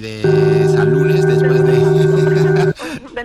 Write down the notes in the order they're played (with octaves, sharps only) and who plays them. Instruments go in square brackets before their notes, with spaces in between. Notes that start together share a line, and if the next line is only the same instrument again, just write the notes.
[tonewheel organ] D#3 F#4 G4